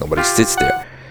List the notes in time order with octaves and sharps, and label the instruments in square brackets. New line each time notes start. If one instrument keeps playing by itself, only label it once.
[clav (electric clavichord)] F4 G4
[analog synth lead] F#5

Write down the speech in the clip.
Nobody sits there,